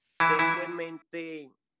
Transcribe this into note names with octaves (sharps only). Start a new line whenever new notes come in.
E3 E4
E3 E4